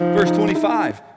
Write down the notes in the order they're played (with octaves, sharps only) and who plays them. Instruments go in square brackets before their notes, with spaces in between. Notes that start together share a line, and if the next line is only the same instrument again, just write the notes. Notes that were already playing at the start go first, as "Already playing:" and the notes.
Already playing: [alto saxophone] F3 [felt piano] D#4
[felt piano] D#4
E4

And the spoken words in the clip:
Verse 25.